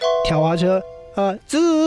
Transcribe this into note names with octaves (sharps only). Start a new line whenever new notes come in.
B4 E5 F#5 C6 C#6